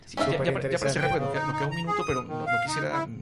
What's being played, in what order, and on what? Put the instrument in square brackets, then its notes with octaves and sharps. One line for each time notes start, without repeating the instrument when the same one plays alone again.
[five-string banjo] C#4 D#4 D5 E5 F5
[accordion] G5
C#3
D#4
D#4
A#5
G#4
D#6
D#3
F5
D#4
E4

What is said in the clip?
Sí, Súper ya, ya para- ya para cerrar, pues, nos, queda, nos queda un minuto, pero no, no quisiera